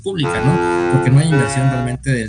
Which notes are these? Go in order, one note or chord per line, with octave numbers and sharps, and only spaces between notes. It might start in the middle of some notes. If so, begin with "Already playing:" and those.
F2
C#3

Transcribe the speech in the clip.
pública, ¿no? Porque no hay inversión realmente